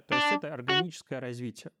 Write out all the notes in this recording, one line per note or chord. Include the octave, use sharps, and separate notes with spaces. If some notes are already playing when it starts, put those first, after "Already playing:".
D4
F#4